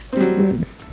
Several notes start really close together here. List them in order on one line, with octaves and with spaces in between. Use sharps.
C4 G3 F#3